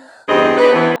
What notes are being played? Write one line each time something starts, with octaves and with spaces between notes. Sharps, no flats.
E2 G2 G3 C4 G#4 D#5
B3 B4 C5
E3 B3